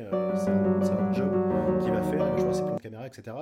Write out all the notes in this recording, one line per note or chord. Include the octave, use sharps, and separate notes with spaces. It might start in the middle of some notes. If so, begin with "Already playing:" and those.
F#3 D5
G2
G2
F#3
F#3 D5
G2
G2
F#3
D#2
F#3
D#2
D#3
D#2 D5
F#3